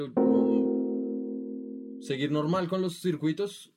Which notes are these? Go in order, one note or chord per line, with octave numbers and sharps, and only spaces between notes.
A3 C4 E4 F#4 A#4